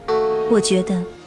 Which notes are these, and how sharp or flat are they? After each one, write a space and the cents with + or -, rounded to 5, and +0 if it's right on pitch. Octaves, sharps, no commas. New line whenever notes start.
A3 +0 F#4 +5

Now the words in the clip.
我觉得，